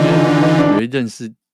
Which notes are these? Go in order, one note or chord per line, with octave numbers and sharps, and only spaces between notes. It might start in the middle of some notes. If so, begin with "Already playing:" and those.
Already playing: D3 E3 D4 D#4 F4
D#4
D4
D#4
D4